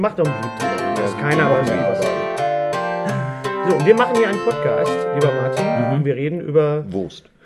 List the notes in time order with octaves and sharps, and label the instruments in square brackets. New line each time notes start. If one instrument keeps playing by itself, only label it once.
[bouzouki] A2 C5
C5
A3 C4 F4 A#4
G4
A2 F4
A3 C4 F4
D3 G4
F3 A3 G4
D3 F4
F3 A#3 D4 G4
C3
G3 C4
A#4
F3 A4
C5
C4 F4 A#4
A4
D3
F3 C4
C3 C5
D#3 G3 A#3 G4